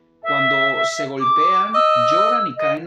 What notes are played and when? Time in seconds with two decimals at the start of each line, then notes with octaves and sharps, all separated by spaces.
0.23 E5
1.20 D6
1.74 D#5 E6
2.57 D#5